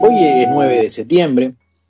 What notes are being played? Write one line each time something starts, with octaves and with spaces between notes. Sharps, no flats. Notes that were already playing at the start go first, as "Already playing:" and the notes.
Already playing: E2 D#3 F#3 B3 D#4 F#5
A2 G#3 B3 E4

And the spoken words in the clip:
Hoy es 9 de septiembre,